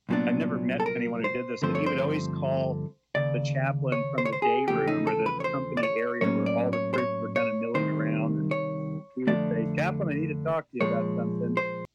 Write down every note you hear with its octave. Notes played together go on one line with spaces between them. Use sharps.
C2 A#2 F#3 B3 D4
A4
A#4
C5
G2 D3 F3 A3 C4 C5
C#5
C5
D#2 C#3 D5
C#5
C5
C#5
C5
G#4
E2 C#3 F3 A3 G4
D#4
A4
B4
C#5
C5
D5
C#5
A2 F#3 A#3 C#4 C#5
D5
C#5
C5
C#5
C#5
C2 C3 D#3 C5
C#5
F2 D3 F3 A3 D5
A#2 F3 G#3 C#5
C5